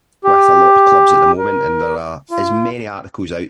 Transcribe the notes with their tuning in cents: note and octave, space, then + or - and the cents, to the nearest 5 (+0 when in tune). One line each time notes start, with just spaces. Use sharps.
G4 +10
A#4 +25
F4 -35